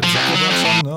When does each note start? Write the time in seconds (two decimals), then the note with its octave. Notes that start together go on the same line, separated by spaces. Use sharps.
0.04 F3
0.16 C2
0.35 F#3
0.51 F2
0.65 A2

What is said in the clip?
mit Zuckerberg schon, ne?